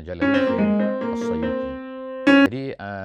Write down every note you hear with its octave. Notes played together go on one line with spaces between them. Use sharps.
C#4
C4
A#3
G#3
C4
A#3
A#3
C4
C#4